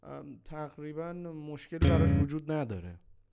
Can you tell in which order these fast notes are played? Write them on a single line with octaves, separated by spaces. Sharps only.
E2 C#3 G2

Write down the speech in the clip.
تقریبا مشکلی براش وجود نداره.